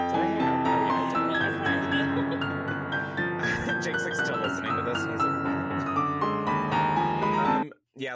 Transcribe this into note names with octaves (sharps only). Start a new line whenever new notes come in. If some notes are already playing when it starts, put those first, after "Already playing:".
Already playing: F2 G5
E3 G#5
C3 A5
F2 A#5
F2 C6
E3 E6
G#6
G1 G6
F#2 G#6
C#3 G#6
F#2
G1 F6
G1 F#6
C2 G6
F3 A6
A#2 G#6
F3 G6
A#3 F#6
G6
C2 F#6
E6
F#2 F6
D#6
G1 E6
E3 F6
C#3 E6
F#2
F#2
D#6
D3 D6
G#3 C6
D#2 B5
D#2 A#5
F3 G#5
G#3 B5
A#5
C4 A5